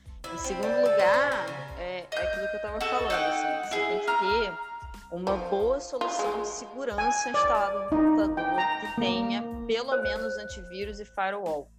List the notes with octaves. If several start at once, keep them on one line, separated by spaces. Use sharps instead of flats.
E4
C4
G3
A4
C5
C#4
A#4
C#3
D#5 G6
F#4 A4
D#4 F#5 G5
E4 G#4
A#5 F6
F3
F4
G#3
G#5
D5
D#4
G5
A#5
A#3
C5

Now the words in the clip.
Em segundo lugar, é, é aquilo que eu estava falando, assim, você tem que ter uma boa solução de segurança instalada no computador que tenha pelo menos antivírus e firewall,